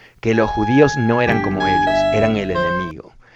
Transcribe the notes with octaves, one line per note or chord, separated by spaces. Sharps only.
G#5
G1 D3 G4
G#5
E5
C5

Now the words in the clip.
que los judíos no eran como ellos, eran el enemigo